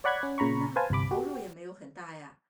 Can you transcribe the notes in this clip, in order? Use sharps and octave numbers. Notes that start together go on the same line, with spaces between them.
C#5 D5 F#5 B5 F#6 G#6
C#4
A#2 C#3 A#5 B5 C#6
B4 C5 F5 G#5 A5
G1 C2 C3 B5 D6
F#4 G4